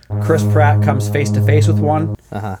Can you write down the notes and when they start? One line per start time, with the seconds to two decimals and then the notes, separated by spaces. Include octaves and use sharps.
0.10 G#2